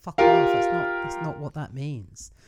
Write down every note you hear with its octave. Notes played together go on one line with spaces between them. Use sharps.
F4 G4 A#4 F5